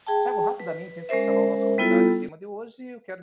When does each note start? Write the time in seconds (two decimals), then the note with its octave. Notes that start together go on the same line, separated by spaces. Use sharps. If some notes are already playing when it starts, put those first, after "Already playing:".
0.07 G#4 G5 A5
0.60 B4
1.09 G#3 C#4 A#4 C5 E5
1.78 G3 B3 E4 F4 A4